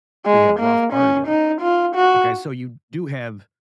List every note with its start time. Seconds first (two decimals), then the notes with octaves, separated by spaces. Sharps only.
0.26 G#3
0.60 A#3
0.93 C#4
1.27 D#4
1.61 F4
1.95 F#4